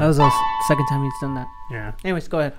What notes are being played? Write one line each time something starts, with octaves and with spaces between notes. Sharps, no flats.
A5 B5 C#6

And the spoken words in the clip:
That was the s- second time he's done that. yeah. Anyways, go ahead.